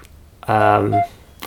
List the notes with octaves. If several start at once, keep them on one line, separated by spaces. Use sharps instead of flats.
E5
F5